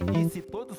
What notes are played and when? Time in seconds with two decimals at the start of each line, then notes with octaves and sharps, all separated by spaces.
0.01 F2
0.08 G2
0.15 E3